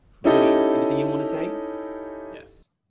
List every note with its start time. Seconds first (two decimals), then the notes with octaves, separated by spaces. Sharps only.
0.24 C#4 D#4 E4 G4 A4 D#5